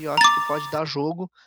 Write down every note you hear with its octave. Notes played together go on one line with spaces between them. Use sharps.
A#5 D6 A6